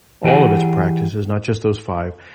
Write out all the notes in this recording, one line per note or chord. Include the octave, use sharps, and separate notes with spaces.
E3 G4 G#4 F#5